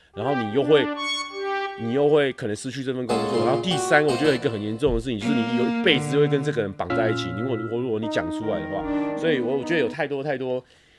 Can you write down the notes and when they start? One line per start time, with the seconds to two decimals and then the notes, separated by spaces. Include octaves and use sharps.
0.16 G4
0.53 D4
0.96 C#6
1.33 G4
3.09 G#3 A#3 C#4 G#4 A4 F#5
3.33 A#2 C#3 C6
3.71 F#4 G4 F#5
4.08 A#3 C5 D#5 F#5 A#5
4.24 E3 D4 E4 D5
5.20 A#3
5.86 D3
6.90 A#2 C#4 F4 E6 F6 B6
8.03 D#4
8.42 D#3 G#3 A#4
8.80 D4
9.19 B3
9.62 D#4